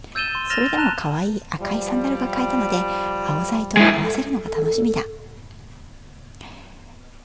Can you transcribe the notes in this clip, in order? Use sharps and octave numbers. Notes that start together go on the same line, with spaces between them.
E6 G6 A6 D#7 E7 G7
C6
F6 A6 A#6 E7 F7 G7
A5 A#5 F#6 D#7 E7
F3 G3
G#3 E4
A4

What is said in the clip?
それでも可愛い赤いサンダルが買えたので青材と合わせるのが楽しみだ。